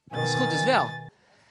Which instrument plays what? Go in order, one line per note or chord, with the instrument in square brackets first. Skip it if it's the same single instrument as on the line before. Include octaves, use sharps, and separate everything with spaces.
[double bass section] B2 D#3 [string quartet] G#5 A6